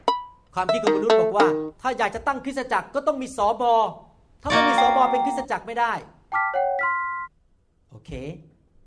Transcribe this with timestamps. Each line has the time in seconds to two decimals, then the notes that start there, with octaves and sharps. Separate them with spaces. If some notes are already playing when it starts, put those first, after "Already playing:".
0.08 B5
0.69 E5
0.87 D#3
1.10 A3
1.40 D#3
4.50 A#3 F#4 D5
4.78 G5
6.32 G5 A5 D6 F6 B6
6.54 C#5 F#5 G5
6.79 C6 F6 B6